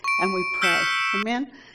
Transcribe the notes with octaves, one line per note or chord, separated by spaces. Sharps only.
C#6 D7
E6 F6 G6 B6 C#7 E7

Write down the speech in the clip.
and we pray. Amen?